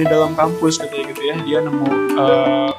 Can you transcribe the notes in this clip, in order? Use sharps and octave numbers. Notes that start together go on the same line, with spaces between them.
E5
E4
A4
E4
E5
E4
A4
E4
B4
D4
G4
D4
B4
D4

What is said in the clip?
di dalam kampus katanya gitu ya. Dia nemu uh,